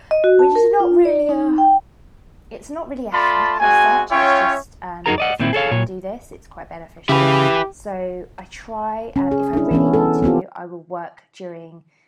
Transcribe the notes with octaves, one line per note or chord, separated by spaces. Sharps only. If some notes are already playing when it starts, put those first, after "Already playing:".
D#5
F#4
A5
A#4
F4
D5
D#4
G5
A3 F4 D5 A5 B5 C6
G#3 C4 F#4 G#5
C#4 F4 C#5 E5 G5
F#2 D#4 F#4 G#4 A#4 A#5
D5 D#5 F#5
A#2 D#3 C4 E4
G#4 A4 C#5 F5
A#2 C#5
C#3 E4 G4 B4
C#4
G#4
D4 E4
E3 B3 C#4
A4
B3 C4 F4 G4